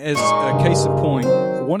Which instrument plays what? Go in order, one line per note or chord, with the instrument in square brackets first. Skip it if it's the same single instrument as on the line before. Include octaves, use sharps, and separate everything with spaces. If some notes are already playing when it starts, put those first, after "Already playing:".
[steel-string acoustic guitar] A#2 G#3 D#4 [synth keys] C#6 C#7
[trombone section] G2 [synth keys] C#3
[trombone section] D#3 F#3 C4 [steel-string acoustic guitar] C5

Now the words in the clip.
as a case in point, one